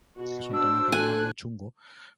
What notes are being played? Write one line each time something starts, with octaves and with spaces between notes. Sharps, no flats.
B2 F#4
D4 F#4 C5 E6
A4 G#5 F#6